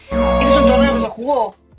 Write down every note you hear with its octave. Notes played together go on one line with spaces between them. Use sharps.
B1 A#3 C#5